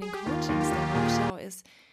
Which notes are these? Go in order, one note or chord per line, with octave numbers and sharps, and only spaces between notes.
G#4
G4
D#2 F4
D#2
G4
D#2
A#2 G#4